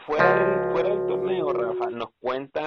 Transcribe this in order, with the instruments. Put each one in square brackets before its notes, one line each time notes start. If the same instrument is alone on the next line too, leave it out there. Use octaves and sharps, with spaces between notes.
[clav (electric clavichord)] C#2 F3 [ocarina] F#4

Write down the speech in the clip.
fuera del fuera del torneo, Rafa, nos cuentan